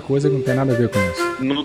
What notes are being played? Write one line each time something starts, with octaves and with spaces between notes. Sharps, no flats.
G4
D5
D5
C5
F4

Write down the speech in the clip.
coisa que não tem nada a ver com isso. Não